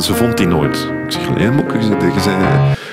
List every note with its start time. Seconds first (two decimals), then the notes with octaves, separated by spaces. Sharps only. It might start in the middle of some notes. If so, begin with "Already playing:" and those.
Already playing: F2 D#3
0.13 A#3
0.38 C3
0.63 D#4
0.88 D#4
1.15 F3
1.40 C4
1.66 C#3
1.92 C#3
2.17 F#2
2.43 C#2